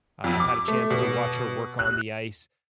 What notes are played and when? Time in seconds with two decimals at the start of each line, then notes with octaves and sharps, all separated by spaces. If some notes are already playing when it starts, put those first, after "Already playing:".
0.24 F2
0.40 D6
0.68 A3
0.91 B2
1.79 F#6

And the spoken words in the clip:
Uh, I've had a chance to watch her work on the ice,